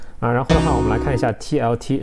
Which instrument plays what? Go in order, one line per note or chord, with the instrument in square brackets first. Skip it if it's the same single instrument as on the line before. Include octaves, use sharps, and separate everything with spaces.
[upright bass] C2 F4 [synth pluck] E3 [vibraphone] C#4 F#4 [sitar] D#4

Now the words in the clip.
啊。然后的话，我们来看一下 TLT。